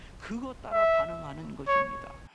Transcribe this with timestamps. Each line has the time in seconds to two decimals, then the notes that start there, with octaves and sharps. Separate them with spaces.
0.73 E5
1.68 C#5